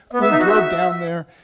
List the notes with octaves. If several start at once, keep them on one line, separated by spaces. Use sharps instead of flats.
B3
E5
D#4
F#4
E5